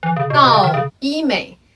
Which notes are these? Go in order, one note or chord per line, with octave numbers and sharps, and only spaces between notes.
E3
C#3
B2
B2
C#3
D#3
C#3